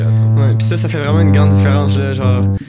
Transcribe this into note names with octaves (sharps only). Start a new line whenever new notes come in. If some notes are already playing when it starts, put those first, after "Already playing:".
Already playing: A2
G2
G2